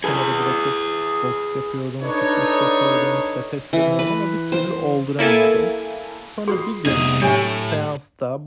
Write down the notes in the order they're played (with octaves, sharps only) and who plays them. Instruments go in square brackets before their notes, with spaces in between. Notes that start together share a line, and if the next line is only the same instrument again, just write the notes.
[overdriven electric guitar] G#4 B4
[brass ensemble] D4 D#4 A4 B4 C#5
[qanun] E3
B4
C5
[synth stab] A#3 E4 A4 G#5
[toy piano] F4 F#4 G#4 [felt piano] C6 D#6 C7
[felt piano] F1 B3 D#4 [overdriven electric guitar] C2 G#4 [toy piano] D5 D#5
[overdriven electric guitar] A2 [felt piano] F#3 C#5 E5 [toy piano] D4 G4 G#5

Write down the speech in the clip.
kenara bırakıp boks yapıyorum, fitness yapıyorum, pilates deniyorum ama bir türlü olduramıyorum. Sonra bir gün seansta